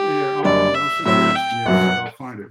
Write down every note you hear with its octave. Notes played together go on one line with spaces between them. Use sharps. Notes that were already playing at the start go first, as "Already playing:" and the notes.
Already playing: G4
F#1 F#2 D3 G3 D5
E5
A2 F#3 C4 E5
G5
G1 F#2 F#3 F#5